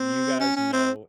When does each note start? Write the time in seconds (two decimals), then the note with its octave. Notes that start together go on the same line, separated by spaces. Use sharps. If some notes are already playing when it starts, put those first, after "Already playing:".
Already playing: C4
0.40 C#4
0.56 C#4
0.73 C4